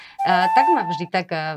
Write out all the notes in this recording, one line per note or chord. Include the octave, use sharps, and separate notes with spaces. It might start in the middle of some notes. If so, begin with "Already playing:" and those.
G5
F5
A5